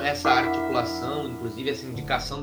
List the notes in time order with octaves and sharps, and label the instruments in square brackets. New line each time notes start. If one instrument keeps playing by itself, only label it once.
[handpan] E4 A#4 E5 [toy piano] F#5 D6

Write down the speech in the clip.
essa articulação, inclusive essa indicação